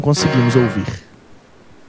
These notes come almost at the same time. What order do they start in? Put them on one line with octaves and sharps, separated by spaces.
F#3 F#2 D#3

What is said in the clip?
conseguimos ouvir.